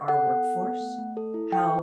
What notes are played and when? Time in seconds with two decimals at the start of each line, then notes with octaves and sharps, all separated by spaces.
0.08 A4 F#5
0.27 B3
0.44 A4
0.63 B3
0.80 A3
0.98 A3
1.17 A4
1.34 E4
1.52 A4 G5